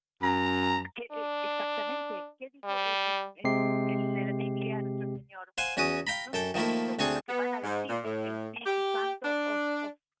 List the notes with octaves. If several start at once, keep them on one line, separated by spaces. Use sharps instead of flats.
F#2 A#5
D4
G3
C3 G#3 G4 C7
C5 F5 F#5 G#5
E2 C#4 F#4 D6 D#6
F5 G5 A#5 B5
F#2 A4 G5 D6
D#3 F3 A3 A#3 E4
D2 C4 D4 G#4 C#6
B3
G#2
A#2
A2
G4
D4